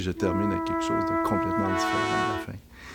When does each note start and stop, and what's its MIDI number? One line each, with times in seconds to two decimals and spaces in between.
0.15 2.41 64
1.63 2.42 57
1.63 2.42 66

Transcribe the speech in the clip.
je termine avec quelque chose de complètement différent à la fin.